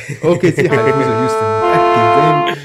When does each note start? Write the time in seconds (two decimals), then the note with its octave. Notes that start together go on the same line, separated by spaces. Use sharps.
0.70 A3
1.63 F4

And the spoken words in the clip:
OKC حيفوزوا هيوستن. متأكد. زي